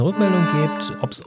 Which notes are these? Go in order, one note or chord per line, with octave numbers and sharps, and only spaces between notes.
G#3 D4